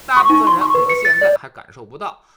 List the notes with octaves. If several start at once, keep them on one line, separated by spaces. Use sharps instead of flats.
C#6
D#4
C6
C#6
B4
C#7
A6
D5